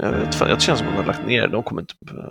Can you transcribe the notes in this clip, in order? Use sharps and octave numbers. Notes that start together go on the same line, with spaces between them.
D#2 D3 D#4 F5 G6